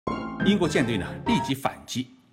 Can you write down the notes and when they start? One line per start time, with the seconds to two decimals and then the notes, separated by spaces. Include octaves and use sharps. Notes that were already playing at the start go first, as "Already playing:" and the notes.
0.07 A1 C4 C6 C#6 F6
0.40 C2 E3 G#3 G6
0.62 D#1 D#2 E6 A6
0.75 E1 C#3 F3 A4 C5 G5
1.26 D#1 G#1 G4 E5 A#5 G#6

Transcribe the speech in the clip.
英国舰队呢立即反击，